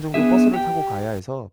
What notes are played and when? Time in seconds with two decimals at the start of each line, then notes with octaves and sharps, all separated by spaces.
0.14 B3 D4 E4 G#4 E5
0.54 G4 G5